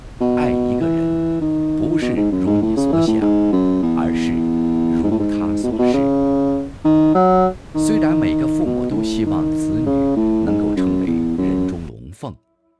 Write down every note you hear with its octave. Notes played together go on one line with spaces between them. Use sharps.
B2
E3
D#3
B2
G#2
F#2
G#2
A2
C#3
E3
A2
G#2
F#2
E2
G#2
A2
G#2
B2
A2
B2
C#3
D#3
F#3
D#3
B2
G#2
A2
D#3
C#3
A2
G#2
F#2
E2
F#2